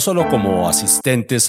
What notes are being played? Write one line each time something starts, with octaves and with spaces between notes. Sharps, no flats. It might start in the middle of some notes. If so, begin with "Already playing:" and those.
D2 D3 A3 E5 G5